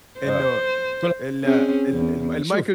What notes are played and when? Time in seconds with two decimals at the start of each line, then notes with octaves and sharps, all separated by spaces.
0.20 C5
1.44 C4 C#4 G#4
1.92 E2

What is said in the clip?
إنه كل- ال- ال- الم- المايكل